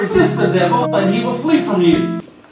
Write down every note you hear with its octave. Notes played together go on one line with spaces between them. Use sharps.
A4
C#3 F3 G#3 B3 G#4
F4
E4
D#4
E4
F4
F4
F4
F3 A3 C4 E4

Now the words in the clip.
Resist the devil, and he will flee from you.